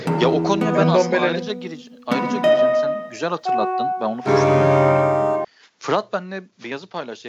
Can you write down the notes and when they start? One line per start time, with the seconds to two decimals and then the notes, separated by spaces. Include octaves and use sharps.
0.07 E2
0.61 B3
2.11 B3
2.44 D#5
3.45 F#4
4.26 C#2 G2 C#3 D#4 F4 G4